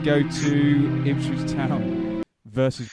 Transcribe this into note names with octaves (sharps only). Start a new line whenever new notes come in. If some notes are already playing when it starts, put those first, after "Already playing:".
Already playing: C3 E3 C4 D#4
A2 F#3 C4 E4